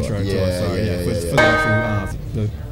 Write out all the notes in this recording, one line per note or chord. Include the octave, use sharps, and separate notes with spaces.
D#3 D#4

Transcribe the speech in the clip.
Nitro Tour. Yeah, sorry, yeah, yeah, for, yeah, for the yeah. actual uh, the